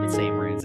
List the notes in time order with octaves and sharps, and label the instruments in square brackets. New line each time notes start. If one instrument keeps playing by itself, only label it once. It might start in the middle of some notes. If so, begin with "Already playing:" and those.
Already playing: [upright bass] G#2 [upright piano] D#4
[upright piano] G#4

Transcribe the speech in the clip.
the same Mm. runes